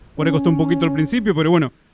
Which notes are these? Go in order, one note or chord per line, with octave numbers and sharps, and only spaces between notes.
C#4